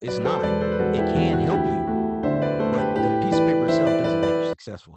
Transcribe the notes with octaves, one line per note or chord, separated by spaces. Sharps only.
F#3 B4 D5
A4 C5
E1 B4 D5
A4 C5
B4
E1 F#4 A4
E4 G4
E2 F#4
F#4
D2 E4 G4
A3 F#4
D3 C5 E5
B4 D5
A3 A4 C5
G4 B4
A2 G4 B4
E3 B4 D5
E3 C5 E5
B4 D5
E3 B4 D5
B4 D5